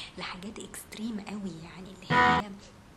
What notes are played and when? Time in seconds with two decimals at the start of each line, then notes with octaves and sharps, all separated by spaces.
2.11 E2 B3 B4 F#5